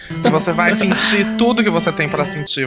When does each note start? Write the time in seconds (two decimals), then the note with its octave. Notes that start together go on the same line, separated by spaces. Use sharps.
0.10 E3
0.24 F#3
0.37 G3
0.49 A3
0.81 A3
0.89 G3
0.97 A3
1.77 G3
2.08 G3
2.16 F#3
2.24 G3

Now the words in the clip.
que você vai sentir tudo que você tem para sentir.